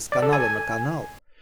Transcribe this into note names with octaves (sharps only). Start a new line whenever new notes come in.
D5
A4
G#5